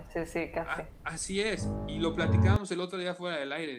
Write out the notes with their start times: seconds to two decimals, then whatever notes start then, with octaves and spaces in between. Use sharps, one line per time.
1.56 G#1
2.16 F#2 A2